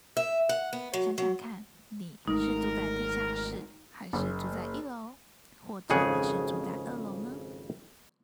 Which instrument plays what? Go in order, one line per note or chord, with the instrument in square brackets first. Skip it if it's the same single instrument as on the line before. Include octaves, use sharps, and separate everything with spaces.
[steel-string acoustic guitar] E5
F#5
B3
F#3
F#3
[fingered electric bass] G#1 G#3 A3 [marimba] D#4 [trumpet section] A#4
[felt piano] F#1
[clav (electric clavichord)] G#1 F2 C#3 G#4 F#5